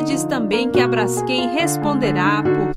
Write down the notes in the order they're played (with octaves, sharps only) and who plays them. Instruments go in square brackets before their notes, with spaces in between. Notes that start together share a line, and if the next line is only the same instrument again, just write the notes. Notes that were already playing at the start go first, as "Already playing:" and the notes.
Already playing: [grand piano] D3 [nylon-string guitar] D#4
[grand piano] F3
D4
A#3
[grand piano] B2 [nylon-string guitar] F#4
[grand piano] A#3
G#4
F4
D3
G#3
D3
D#4
[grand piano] D3 [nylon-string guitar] F#4